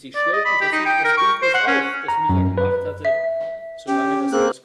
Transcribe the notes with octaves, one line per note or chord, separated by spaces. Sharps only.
D5
D#5
B5
G4
D#4
G5
A#4
C#6
C5
F#5
C#4
A#5
F#2
B4
E5
C#4 G4
A#3 C4 G#4 F#6